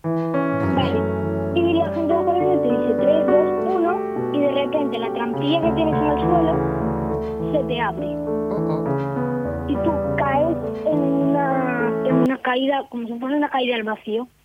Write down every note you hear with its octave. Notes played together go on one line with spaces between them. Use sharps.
E3
C#4
F#2
A3
E3
C#4
G3
F#4
D3
B3
G3
F#4
A3
G4
B2
C#4
A3
G4
C#3
D2
D2
E3
C#3
D2
A3
E3
E3
D4
A3
E3
C#3
B3
E2
G3
C#3
B3
A3
E3
E3
C#4
A3
E3